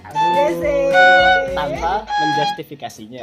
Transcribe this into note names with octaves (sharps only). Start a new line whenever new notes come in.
A5
F#5
G#5